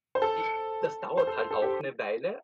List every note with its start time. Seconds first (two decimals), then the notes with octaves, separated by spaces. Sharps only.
0.15 C5
0.22 A4
1.17 C5
1.27 A4
1.51 A4
1.62 G4